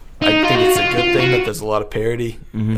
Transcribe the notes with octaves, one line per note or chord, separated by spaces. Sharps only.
D#4
F4
F#4
F4
F4
F#4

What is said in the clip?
I think it's a good thing that there's a lot of parity Mhm.